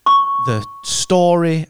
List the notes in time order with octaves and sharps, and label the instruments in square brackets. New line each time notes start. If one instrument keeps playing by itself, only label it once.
[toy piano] C#6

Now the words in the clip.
the story.